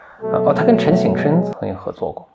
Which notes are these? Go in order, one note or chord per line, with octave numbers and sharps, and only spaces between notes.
B2 F#3 A3
A3
A3
G#3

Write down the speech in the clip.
呃，哦，他跟陈省身曾经合作过。